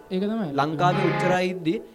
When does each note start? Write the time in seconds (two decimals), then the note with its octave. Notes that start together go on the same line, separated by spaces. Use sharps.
0.79 D3
0.92 F3 G#3 G#5 E6 F6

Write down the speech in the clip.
ඒක තමයි. ලංකාවේ උච්චරයිද්දි